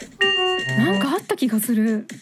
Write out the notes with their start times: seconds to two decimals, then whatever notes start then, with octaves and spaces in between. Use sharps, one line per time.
0.21 G4 A#6 F7
0.35 F#4
0.64 C3
0.86 G3